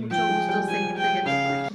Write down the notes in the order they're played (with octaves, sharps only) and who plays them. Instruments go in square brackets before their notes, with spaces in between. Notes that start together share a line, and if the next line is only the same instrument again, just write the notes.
[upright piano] F3 [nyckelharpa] G5
[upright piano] G#3
G3
[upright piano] F3 [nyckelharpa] G#5
[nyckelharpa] G5
[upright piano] C#3 [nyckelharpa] F5
[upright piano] C#3